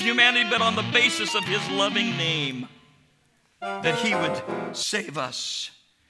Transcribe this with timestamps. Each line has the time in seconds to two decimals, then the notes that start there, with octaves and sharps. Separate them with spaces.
0.01 F#4
0.20 F4
0.58 F#2
0.79 A#2
0.92 D4
1.05 E4
1.28 A#5
1.46 D2
1.69 C#4
1.93 A#3
2.10 C#3
2.28 D3
3.63 G3 F5
3.84 A#3 B4
4.11 G2 F3 C4 D#5 F#5
4.47 B2 E3 F3 G3 G#3 F4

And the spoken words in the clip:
humanity, but on the basis of His loving name, that He would save us?